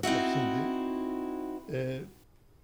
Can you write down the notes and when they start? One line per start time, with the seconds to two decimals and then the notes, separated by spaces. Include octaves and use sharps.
0.03 C4 D#4 E4 F#4